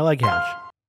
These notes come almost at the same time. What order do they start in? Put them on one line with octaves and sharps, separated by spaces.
C6 F5 F6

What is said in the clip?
like hatch.